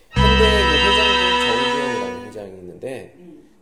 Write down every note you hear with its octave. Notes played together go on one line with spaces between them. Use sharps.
C2 B3 A#5 B5 E6 G6